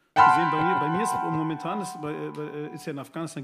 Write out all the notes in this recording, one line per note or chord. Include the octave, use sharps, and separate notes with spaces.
F#5 G5 A5 B5 C6 F6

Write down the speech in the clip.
Die sehen bei mir, bei mir ist momentan ist, bei, äh, ist ja in Afghanistan